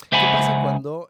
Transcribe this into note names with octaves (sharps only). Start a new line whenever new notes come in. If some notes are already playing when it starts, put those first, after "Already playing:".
C#2 C5 E5 F#5 G#5 B5